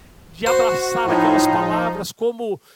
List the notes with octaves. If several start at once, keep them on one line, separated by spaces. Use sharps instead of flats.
F#4 C5
A2 F3 D#4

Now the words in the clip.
de abraçar aquelas palavras como